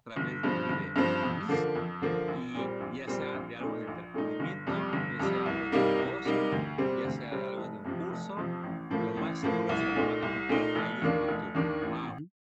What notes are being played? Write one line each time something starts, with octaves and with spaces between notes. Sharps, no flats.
G1
G2 F3 C4
G1
G2 F3 C4
F2
D3 F3 A#3
F2
D3 F3 A#3
A#1
A#2 G3 C4
A#1
A#2 G3 C4
A#1
A#2 A3 D#4
A#1
A#2 A3 D#4
G1
F2 C3 G3
G1
F2 C3 G3
C2
C3 G3 A#3 D#4
C2
C3 G3 A#3 D#4
D2
C3 G3 C4
D2
C3 G3 C4
F1
F2 C3 F3
F1
F2 C3 F3
A1
A2 F3 A#3
A1
A2 F3 A#3
C2
A#2 A3 D#4
C2
A#2 A3 D#4
F1
D#2 D#3 A#3 D4
F1
D#2 D#3 A#3 D4
A1